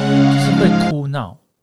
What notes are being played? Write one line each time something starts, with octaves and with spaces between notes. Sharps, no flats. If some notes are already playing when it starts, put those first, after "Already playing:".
Already playing: C#3 G#3 C#4 F#5
F5
G#2 F3 G#3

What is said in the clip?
就是会哭闹，